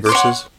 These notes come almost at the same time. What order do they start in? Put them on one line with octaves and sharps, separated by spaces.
D6 C6 C#5 F#5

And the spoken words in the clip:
MultiVersus.